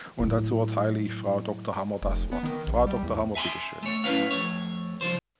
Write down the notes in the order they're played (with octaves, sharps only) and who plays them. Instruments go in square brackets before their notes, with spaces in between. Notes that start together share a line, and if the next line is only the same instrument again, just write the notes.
[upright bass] A2 F#3
[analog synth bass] F1
B3
D#3
A#1
G3
E2
[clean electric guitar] E5 G#5 B5 C6
A3 C#5
F#2 A2 C#4 B4 C#5 F5
F2 A3 C#5
C2 F3 C5